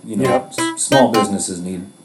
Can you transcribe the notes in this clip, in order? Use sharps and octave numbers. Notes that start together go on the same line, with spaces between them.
C4
E4
D#4
C4